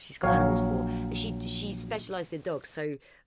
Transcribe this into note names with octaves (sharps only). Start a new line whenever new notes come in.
A#1 F#3 C#5 F5